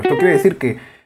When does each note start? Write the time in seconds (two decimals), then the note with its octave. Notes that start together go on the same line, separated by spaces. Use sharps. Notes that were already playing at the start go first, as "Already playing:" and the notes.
0.05 F#4
0.12 A#4
0.19 G4